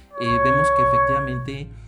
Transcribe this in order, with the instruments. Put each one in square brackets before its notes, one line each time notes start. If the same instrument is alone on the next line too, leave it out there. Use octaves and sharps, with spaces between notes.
[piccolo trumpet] C#5